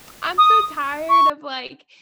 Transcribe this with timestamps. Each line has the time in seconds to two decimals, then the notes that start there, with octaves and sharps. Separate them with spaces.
0.38 D#6
1.09 C#6